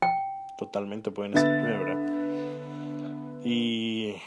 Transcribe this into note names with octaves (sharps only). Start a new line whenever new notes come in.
G5
D3 B3 E5 A6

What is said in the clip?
totalmente pueden escribirme, ¿verdad? Y